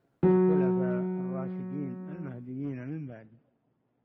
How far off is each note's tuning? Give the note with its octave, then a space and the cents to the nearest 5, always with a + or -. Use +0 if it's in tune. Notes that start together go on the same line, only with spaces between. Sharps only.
F#3 -5